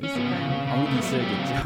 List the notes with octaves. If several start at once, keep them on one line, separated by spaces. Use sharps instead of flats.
C#4
C#3 B3
C#3
C#3
C#3
A3
B3
F#3 A3
B3
F#3 G4
C#3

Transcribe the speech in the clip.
있을까요? 아무래도 있어야겠죠.